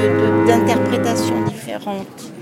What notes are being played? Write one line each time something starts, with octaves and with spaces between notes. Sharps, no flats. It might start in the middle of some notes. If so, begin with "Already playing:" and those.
Already playing: G#2 G#3 C4
E3
A2
G3
C4
E3
A2